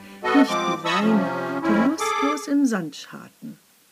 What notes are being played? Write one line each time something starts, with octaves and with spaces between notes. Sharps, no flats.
B3 F#4 A4 D#5
F3 G#3 C4 D6
D#5 A5 B5 C#6 D#6 E6
C3 F3 C#4
F2 C4 C#4 E4
G#4 A4 D6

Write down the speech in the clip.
Nicht wie seine, die lustlos im Sand scharten.